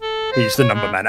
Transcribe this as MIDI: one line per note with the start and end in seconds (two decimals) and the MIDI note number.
0.02 0.31 69
0.32 0.51 72
0.59 0.70 73
0.74 0.90 56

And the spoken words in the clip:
He's the number man.